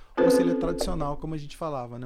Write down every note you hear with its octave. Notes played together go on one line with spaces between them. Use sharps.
C4 C#4 F4 A4 B4 C5